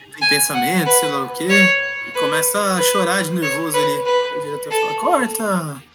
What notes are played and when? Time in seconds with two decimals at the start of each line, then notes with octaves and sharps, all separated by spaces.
0.21 G#5
0.54 F#5
0.86 B4
1.50 C#5
2.14 B4
2.77 B4
3.42 C#5
3.74 B4
4.05 B4
4.70 A4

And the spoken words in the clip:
em pensamento, sei lá o quê. E começa a chorar de nervoso ali. O diretor fala, corta!